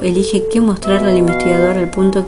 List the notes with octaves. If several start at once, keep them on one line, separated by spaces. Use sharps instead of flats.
A4
B2 E5
F5
C#4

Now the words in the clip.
elige qué mostrarle al investigador al punto